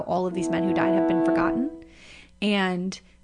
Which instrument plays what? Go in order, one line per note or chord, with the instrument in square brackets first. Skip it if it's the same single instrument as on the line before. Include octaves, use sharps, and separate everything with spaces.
[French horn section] A3 B3 E4